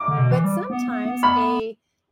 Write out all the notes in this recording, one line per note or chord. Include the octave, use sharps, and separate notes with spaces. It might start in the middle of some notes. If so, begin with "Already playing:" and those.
Already playing: D6
D3
B2
E3
G3
B3
B3
B3
B5